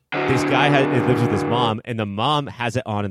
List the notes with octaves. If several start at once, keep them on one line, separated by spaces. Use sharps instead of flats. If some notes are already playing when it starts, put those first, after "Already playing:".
D3 F#3